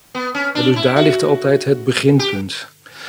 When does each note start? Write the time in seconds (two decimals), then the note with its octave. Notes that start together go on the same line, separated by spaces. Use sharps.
0.15 B3
0.35 C#4
0.55 D4
0.76 E4
0.96 F#4
2.19 G4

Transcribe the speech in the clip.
Dus daar ligt altijd het beginpunt.